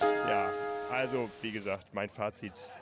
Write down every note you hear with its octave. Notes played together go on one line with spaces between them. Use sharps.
D#4 G#4 F5